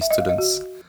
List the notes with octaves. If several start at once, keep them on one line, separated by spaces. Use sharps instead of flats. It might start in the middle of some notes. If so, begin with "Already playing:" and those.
E5
D#5
F5
D#5
F#4